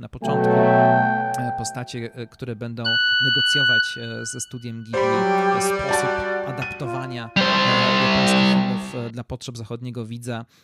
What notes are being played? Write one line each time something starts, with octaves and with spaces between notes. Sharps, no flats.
B2 F#3 A3 G5
F#6
G3 G4 C5 B5
F#3
F#4 D5 A5 A6
D#7
F4
G3 C5